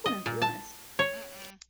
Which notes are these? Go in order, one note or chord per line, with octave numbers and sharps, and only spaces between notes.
D#5
A#2
A5
C#5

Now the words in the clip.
one, to be honest. Mm-mm.